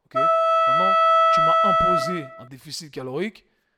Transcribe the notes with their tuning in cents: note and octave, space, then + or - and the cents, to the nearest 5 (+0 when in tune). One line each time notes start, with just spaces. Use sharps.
E5 -15